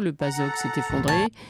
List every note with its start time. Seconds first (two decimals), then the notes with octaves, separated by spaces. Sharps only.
0.21 F#5 A#5
0.39 A4
0.89 A1 F2 B2
1.08 C#5 A5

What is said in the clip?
Le PASOK s'est effondré,